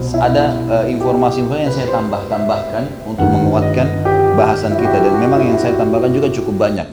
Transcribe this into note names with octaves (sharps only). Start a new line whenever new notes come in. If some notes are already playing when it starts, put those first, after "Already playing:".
Already playing: C2 B2 C5
E4
G4
B4
C5
E5
G1 G2 D#3 F#5
D#5
G4
E4
F#4
G4
A4
F#4
E4
F#4